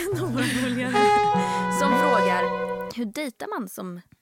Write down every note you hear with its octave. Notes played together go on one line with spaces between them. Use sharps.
B2
G#4
F#3 B4
C5 D5 F#5
C6